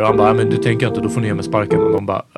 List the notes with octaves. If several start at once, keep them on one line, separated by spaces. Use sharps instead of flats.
A#3 G4
E3
A#3
E3
E3 A4